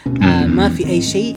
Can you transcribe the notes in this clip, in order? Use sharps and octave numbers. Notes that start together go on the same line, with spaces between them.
D2 B2 C#4
D#2 E3 B3 C#4
A1 G#2 D#3 C4
G#3 C#4